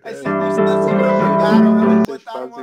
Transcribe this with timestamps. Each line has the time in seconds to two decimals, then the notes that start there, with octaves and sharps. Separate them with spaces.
0.25 G2 E3 G3 D4
0.41 D4
0.57 G2 E3 G3 A4
0.88 G2 E3 G3 C5
0.99 C5
1.09 B4
1.19 G2 E3 G3
1.50 A2 F#3 A3
1.82 A2 F#3 A3 G4